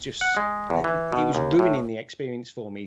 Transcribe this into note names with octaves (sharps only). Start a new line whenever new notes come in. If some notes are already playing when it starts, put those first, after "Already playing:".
F#5
G#3
E2
E3
B2
D#2
A2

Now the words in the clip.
just it was ruining the experience for me.